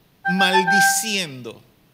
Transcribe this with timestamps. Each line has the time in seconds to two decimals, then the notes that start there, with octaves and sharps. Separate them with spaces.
0.25 G5
0.39 G5
0.53 A5
0.67 G5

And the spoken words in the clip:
maldiciendo,